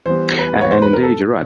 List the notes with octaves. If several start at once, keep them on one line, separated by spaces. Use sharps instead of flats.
E3 G3 B3 C5
B4
C#5
C5
B4
A#4
A4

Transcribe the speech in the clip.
And indeed, you're right.